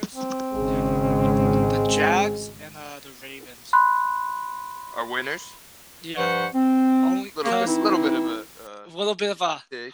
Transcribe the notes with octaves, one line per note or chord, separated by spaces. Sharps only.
C4
G#1 C#3 G#3 C#4
B5 C6 F#6
G2 F3 B4 C5 F#5 C#6
C4
A#3
E3 C4 D#4 E4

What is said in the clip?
Jaguars. yeah. The Jags and uh the Ravens. are winners. Yeah. Only Little bit, little bit of a. a Uh, little bit of a Take.